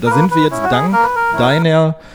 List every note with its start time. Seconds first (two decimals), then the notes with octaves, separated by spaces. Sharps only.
0.06 A#4
0.10 A#3 B4
0.31 B4
0.51 C#4 E4
0.64 F#4
0.72 G#4
0.92 A#3 A#4
1.04 B4
1.15 A#4
1.33 C#4 E4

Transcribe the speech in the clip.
Da sind wir jetzt dank deiner